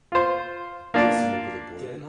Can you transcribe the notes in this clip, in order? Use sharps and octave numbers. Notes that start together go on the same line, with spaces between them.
F4 C5
A#3 D4 F4